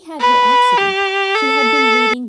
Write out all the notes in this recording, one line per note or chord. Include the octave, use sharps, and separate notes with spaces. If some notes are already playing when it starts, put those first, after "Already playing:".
B4
G4
A4